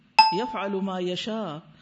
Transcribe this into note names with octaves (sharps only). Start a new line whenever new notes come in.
A5